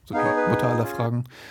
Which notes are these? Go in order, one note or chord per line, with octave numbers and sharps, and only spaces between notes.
B3 D#4 G#4 F5
C#5
B4
C#4 F4 G#4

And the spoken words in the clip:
So die Mutter aller Fragen.